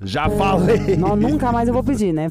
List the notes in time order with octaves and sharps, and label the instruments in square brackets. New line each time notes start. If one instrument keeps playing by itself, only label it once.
[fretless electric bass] G1 D3 G#3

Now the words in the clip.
Já falei! Não, nunca mais eu vou pedir, né?